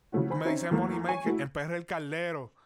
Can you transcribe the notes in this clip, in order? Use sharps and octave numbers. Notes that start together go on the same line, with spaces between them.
C#3 E3 F3 A3 C#4 F#4
C5 G#5 B5
C4 C#4 D#4 E5
E2 A3 A#3
C#5 G#5 C#6
A3 E4 F#4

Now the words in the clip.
Me dice Money Maker, en PR el Caldero.